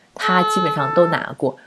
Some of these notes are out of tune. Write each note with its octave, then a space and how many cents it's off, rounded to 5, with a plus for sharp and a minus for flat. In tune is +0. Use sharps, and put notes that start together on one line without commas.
A4 -35
A4 +10